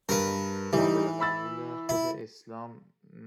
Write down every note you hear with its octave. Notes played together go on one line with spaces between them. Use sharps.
G2 A#4 B4
E3 G3 D#4
B5 E6 A6
E4